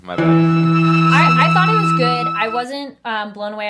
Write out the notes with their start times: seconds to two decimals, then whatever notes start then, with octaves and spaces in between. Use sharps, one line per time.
0.18 E3 E6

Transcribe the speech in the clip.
My bad. I, I thought it was good. I wasn't um, blown away.